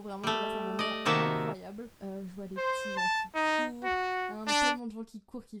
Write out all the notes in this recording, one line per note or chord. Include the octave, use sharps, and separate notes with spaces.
G3 A3
D5 D#5
C3 D#3 A#3 F#4 E5 A5
C5
A5
D#4
F#4
D4